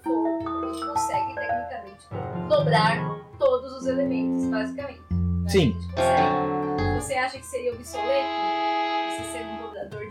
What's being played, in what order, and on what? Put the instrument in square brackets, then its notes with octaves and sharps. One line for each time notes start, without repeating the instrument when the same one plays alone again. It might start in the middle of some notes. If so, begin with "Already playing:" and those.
[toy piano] E4
E5
D#6
A#4
E6
A5
A5
D5
F5
[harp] F1 G#2 C3 A#4 F#5
F3 F4
D#3
G#3 A#3 C#4 D4 G#4 A#4
D#5 B5 C#6
[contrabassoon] F2
[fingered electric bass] F2
[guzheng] C3 F3 C#4
D3 F#3
[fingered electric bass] F#1 [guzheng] G#4
[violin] E4 G#4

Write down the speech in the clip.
fogo, a gente consegue tecnicamente dobrar todos os elementos, basicamente. né? Sim. A gente consegue. Você acha que seria obsoleto você ser um dobrador